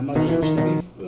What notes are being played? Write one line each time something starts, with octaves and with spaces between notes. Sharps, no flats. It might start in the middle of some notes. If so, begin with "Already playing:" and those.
B2 D#3
E3
D#3
B2 D#3